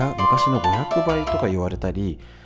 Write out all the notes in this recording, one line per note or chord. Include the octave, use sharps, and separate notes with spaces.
F4
D5 C6
B4 C6
F4
A5
F4 B5
D5 E5
B4 F5
F4 E5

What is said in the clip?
昔の500倍とか言われたり、